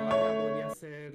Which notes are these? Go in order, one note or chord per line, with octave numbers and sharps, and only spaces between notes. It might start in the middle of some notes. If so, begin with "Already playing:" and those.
Already playing: A3 C#5
C#5